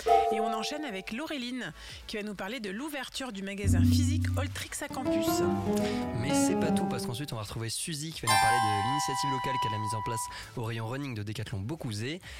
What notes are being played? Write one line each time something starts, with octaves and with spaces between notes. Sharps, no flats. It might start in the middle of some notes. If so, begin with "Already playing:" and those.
A4 A#4 F5 G5
F#2 B3
D4
E4
F4
G2
G#3
B3
F#2
C#4
G#3
G3
G5 A5 B5 C6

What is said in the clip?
Et on enchaîne avec Laureline qui va nous parler de l'ouverture du magasin physique Oltrix à Campus. Mais c'est pas tout parce qu'ensuite on va retrouver Suzy qui va nous parler de l'initiative locale qu'elle a mise en place au rayon running de Decathlon Beaucouzé